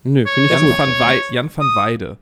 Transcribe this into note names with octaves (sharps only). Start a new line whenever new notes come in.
C#5
D#6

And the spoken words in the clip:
Nö, finde ich Jan, gut. van Wei- Jan van Weide.